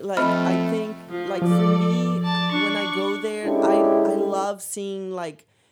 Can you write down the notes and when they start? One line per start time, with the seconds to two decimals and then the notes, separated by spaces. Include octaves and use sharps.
0.17 F3 A3 C4 D#5 B5 F6
1.10 F3 F4
1.42 F3 A4 D5
2.21 D5 A5
2.52 D4 D5 C#6
3.45 G#3 C#4 D4 E4 G4 A4